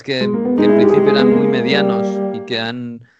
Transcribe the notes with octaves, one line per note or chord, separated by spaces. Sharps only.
G#3
A#3
B3
G#3 D#4
E4
G4
G#4
G#3 G4
G#4
B3
A#3
G3